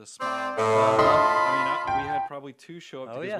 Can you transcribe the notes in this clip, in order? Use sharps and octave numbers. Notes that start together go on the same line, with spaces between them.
C4 D5
A2
F4 D#5 A5 B5 C6 D#6
G5